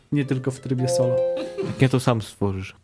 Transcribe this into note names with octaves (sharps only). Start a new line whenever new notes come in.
D5
E5
F3
C5
G5
G#4
G#4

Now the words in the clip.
Nie tylko w trybie solo. Jak nie to sam stworzysz.